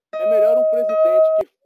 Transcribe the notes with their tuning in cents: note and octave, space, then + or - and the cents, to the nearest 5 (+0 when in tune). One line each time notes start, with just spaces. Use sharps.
D#5 +20
D#5 +35